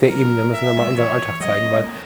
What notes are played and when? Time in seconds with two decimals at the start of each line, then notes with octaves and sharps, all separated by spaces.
0.09 F#3 A#4
0.54 E5
0.77 G#3
0.87 F#3
0.96 E3 C#5
1.40 F#3 D#5
1.73 G#3
1.84 A#3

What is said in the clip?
der Ebene müssen wir mal unseren Alltag zeigen, weil